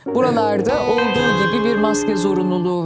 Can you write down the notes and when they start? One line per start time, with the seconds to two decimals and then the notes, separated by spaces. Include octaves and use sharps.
0.06 G#2 C#4 F#4 A#4
0.69 B3 A5
0.98 C5
1.16 C2 D#3 C#4 G#4 G6
1.76 D4